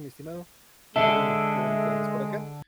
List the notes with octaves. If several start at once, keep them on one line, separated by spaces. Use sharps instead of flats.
D3 G#3 D4 A4 E5